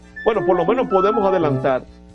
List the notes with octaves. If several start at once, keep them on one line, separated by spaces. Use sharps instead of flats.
A6
F4
F#5
C4
E6
G#5
D5
C3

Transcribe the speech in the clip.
bueno, por lo menos podemos adelantar,